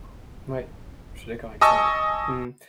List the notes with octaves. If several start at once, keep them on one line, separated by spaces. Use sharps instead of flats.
D#5 G#5 A5 C#6 E6